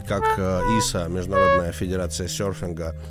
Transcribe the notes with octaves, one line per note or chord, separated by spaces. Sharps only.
A4
B4
C#5